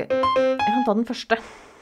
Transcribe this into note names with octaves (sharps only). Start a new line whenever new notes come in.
C4
C6
C4
G#5